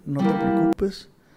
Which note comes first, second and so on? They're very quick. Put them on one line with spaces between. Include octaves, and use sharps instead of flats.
G3 E4 A#3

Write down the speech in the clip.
No te preocupes.